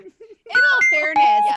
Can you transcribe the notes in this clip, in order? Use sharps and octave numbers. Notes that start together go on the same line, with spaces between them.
F#6
C7
G#5